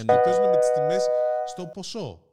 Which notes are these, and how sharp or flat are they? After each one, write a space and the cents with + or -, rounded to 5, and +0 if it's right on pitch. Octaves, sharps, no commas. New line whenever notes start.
B4 +0 D#5 -15 F#5 +5